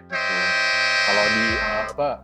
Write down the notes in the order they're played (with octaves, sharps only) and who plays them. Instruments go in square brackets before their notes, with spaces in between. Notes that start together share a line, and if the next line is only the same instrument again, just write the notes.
[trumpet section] C5 C#5 D#5 E5 G5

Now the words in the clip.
gitu kalau di eh, apa